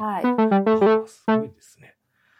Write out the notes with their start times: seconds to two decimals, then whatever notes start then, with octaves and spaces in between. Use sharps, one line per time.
0.24 B3
0.38 A3
0.51 G3
0.66 A3
0.81 G3
0.86 A3
1.28 A3